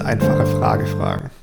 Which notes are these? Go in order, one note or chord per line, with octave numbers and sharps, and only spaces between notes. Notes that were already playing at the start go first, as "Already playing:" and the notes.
Already playing: G2 D3 A3
G2 D3 A3 C5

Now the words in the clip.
einfache Frage fragen.